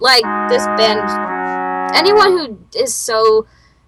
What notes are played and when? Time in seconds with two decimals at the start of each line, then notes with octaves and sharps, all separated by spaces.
0.23 G#3 D#4 F#4
1.24 F#3 C#4 F#4